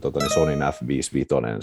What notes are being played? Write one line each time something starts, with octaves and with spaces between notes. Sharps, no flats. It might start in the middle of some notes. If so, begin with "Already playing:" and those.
E5
D#6
D#5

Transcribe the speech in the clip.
tota, niin Sony F55,